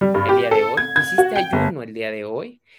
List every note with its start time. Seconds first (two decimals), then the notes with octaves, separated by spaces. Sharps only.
0.01 G3
0.14 G2
0.29 G4
0.51 A4
0.77 G#6
0.96 G#6
1.18 F#4
1.36 G5
1.53 G1